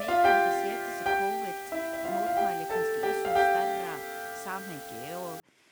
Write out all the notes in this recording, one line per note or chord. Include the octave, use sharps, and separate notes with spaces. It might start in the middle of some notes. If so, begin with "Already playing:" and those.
Already playing: D5 E5
F4 F5
G4 G5
G4 G5
E4 E5
E5
F4 F5
F5
G4 G5
A4 A5
G4 G5
F5
G4 G5